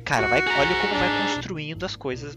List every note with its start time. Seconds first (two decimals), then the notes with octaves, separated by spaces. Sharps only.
0.15 F#4
0.47 G#4 A#5
0.92 D4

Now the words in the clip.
Cara, vai, olha como vai construindo as coisas.